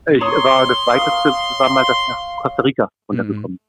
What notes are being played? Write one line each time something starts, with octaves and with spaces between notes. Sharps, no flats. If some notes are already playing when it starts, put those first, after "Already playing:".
C#5 C6 C#6 D#6
F5 D#6